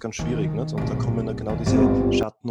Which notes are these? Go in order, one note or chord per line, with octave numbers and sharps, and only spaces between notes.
D#3
D1 B1
D#3
G1 C4